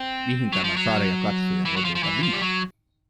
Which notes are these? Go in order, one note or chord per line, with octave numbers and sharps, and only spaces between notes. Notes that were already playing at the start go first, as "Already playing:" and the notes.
Already playing: C4
F#3
F3
F#3
E3
F#3
F3
F3
E3
F3
G3
F#3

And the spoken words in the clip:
mihin tämä sarja katsojen lopulta vie.